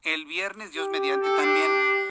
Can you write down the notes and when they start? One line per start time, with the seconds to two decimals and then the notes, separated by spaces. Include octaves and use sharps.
0.76 G4
1.23 A4
1.41 D4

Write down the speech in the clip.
El viernes, Dios mediante, también.